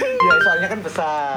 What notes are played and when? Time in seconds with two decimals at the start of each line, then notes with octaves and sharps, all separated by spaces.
0.20 C6
0.30 F6
0.41 G6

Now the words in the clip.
Ya soalnya kan besar.